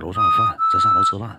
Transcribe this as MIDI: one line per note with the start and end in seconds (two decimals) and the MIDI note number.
0.16 0.48 87
0.59 1.10 88